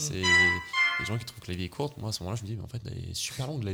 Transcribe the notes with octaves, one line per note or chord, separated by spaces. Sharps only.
G#3 C4 E4 G4 B5
B3 D4 F4 C6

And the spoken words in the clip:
C'est les gens qui trouvent que la vie est courte. Moi, à ce moment-là, je me dis, mais en fait, elle est super longue la